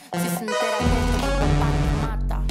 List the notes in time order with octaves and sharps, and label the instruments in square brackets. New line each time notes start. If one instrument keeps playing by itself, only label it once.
[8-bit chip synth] F3
B4 D#5
E2 B3
C#4
E2 D3